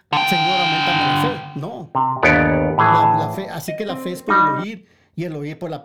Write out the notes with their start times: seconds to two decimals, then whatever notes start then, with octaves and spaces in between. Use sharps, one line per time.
0.13 D3 G5
1.95 C3
2.23 G1 D#2 B3 C#5 D5
2.78 A2 E3 G#4
3.68 D#5
3.89 C4
4.29 G3 D#4